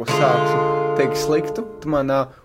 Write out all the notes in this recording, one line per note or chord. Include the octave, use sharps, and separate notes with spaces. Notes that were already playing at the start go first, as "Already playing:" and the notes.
D3 G#3 F4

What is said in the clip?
ko sākšu teikt sliktu, tad man uh,